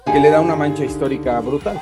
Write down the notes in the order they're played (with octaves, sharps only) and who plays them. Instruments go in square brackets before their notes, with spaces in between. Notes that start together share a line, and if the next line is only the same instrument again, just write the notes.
[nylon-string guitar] D3 D#4 G4 G#4 F5 G#5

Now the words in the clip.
que le da una mancha histórica brutal.